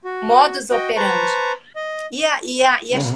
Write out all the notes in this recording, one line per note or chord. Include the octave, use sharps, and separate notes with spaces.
F#4
F#4 D#5 G5
B4 C5 A5 A#5 C#6
D#5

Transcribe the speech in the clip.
modus operandi. E, a, e, a, e as uhum.